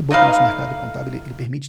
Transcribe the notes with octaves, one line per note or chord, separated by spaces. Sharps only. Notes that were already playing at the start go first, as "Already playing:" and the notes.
A3 D#4 B4 F5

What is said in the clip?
bom que o nosso mercado contábil ele, ele permite